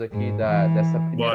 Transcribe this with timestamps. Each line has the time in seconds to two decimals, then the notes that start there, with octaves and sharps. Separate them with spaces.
0.12 G#2
0.46 E3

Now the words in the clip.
aqui da, dessa primeira.